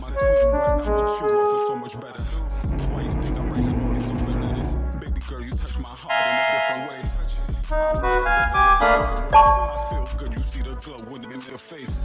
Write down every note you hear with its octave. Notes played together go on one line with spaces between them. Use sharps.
C#5
D4
G#3
G#4
F1 C#2
A#2 D3 B3
E5 F5 G#5 A#5 C6
D#4
F#4 B4
F5 G#5
G4 G#5 D6
A3 A#3 D4 F5 B5 D#6
D5 A5 C#6